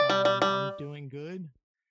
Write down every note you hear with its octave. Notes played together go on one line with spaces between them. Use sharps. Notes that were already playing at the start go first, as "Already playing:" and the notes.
Already playing: D5
G3
G3
G3